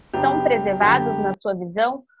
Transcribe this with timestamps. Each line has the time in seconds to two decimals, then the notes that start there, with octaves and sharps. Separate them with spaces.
0.13 F#2 C#3 F#3 B3 D4 G4
0.81 F#2 D3 F#3 B3 D4 G4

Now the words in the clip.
são preservados na sua visão?